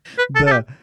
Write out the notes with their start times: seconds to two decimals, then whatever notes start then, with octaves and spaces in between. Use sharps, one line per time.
0.18 B4
0.35 A4
0.46 A4
0.51 G4